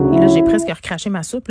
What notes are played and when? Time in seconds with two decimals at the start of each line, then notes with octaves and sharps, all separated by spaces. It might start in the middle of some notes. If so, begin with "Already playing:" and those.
Already playing: D2 C#3 F#3
0.10 E4